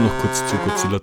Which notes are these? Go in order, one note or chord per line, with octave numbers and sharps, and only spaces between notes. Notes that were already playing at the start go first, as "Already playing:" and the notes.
Already playing: C3
C#3
F3
G#3
F#3